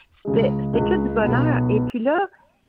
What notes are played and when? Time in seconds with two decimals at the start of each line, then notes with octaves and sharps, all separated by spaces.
0.25 C#2 C#3 G#3
0.73 C#2 C#3 G#3
1.21 B1 B2 B3
1.71 B2 B3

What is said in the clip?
C'était que du bonheur. Et puis là,